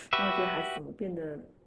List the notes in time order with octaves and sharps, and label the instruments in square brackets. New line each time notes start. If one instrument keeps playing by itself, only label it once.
[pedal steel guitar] F#4 G4 B4 E5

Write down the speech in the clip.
然后觉得孩子怎么变得